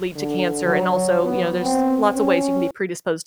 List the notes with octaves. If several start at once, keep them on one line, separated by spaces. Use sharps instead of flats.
D3
F#3
B3
C4
C#4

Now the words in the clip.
lead to cancer and also you know there's lots of ways you can be predisposed